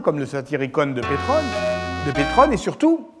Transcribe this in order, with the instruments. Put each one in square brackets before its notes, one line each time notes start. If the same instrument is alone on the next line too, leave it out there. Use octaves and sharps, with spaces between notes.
[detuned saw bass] F2 [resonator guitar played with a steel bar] A3 C4 [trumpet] F#4
[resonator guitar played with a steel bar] G#3 D#5
[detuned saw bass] A#1 [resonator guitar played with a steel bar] C#4 D#4 [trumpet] G5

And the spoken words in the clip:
comme le Satyricon de Pétrone, de Pétrone et surtout,